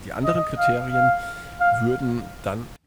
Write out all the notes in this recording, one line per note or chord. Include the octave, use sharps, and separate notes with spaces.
D#5
F5
F5
F5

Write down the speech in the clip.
Die anderen Kriterien würden dann